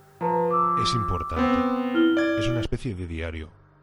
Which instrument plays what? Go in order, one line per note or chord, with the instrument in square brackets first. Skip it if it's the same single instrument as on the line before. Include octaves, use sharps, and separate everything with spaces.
[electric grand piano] F3 [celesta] B4 A5 A#5
[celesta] D6 E6
[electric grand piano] B3 C4
[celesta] E4 F6 G7
[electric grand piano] D5 G#6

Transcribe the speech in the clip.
Es importante. Es una especie de diario.